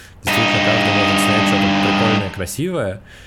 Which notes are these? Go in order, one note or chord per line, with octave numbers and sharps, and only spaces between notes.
G2 D#4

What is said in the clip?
действительно каждый может снять что-то прикольное, красивое,